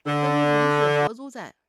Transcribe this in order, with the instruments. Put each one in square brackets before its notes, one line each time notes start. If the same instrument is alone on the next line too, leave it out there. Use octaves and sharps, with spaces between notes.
[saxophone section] D3